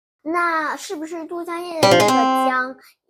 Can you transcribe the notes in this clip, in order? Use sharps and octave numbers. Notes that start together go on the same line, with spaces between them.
G3
F3
G#3
C4